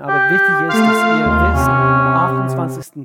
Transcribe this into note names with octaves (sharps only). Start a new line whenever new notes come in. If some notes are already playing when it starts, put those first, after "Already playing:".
G4
A3 F4 F5
D#2 F4
C3 C#4